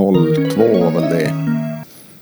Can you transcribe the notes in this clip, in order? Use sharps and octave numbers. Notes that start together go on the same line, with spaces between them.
D#3 A#4
C#4
B4
A#3
C#5
D#3
D#5
C#4 E5
D#3
A#3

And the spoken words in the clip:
02 var väl det.